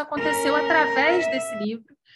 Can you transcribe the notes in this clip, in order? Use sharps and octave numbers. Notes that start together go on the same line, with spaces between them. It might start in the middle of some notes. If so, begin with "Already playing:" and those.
C#4 A#4
E5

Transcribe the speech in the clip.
aconteceu através desse livro.